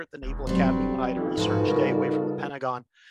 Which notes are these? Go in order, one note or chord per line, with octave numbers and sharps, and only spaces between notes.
E1
F#3 G3 C4
E3 D#4 F4 A4
G#2 F3 F#4 B4
C#3 G3 A#4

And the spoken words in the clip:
at the Naval Academy when I had a research day away from the Pentagon.